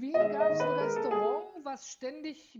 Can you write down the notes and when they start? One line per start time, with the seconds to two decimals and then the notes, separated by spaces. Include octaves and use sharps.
0.14 D#5
0.20 G#3 E5
0.40 D#5
0.49 D#3
0.60 B4
0.80 G#3 A#4
0.96 A4
1.11 G#4